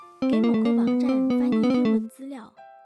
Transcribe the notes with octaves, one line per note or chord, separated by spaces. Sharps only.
C4
A3
A#3
A3
A#3
B3
C4
B3
A3
B3
C4
B3
A3